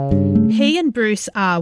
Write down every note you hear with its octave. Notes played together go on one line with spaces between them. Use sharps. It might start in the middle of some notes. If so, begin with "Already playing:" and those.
Already playing: C#3
G2
A3